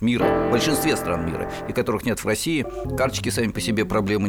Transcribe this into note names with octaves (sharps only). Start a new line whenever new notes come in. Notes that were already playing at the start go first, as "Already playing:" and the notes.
F1 F2 A3 D4 E4 G4
F4 F#4 D5
E2 B2 C4 G#4
G2
F3 C4
F#3